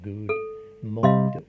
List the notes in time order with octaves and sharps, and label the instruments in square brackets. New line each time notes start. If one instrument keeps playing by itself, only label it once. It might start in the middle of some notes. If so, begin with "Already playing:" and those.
[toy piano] A4
[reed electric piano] C3 G3 [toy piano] D#5 F5 C6